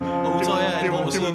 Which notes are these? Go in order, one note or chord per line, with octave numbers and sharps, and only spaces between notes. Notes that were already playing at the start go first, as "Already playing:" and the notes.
Already playing: F2 C#3 F3
D#3
C#3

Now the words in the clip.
og Det var, et det, var, år det, siden.